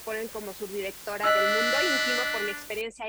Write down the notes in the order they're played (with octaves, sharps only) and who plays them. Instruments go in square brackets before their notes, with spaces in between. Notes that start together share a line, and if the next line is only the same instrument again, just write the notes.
[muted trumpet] D4 [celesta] D#5 E6 [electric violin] F#6 B6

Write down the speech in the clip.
ponen como subdirectora del mundo íntimo por mi experiencia